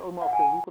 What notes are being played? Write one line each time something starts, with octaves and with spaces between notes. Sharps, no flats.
F#5
G#5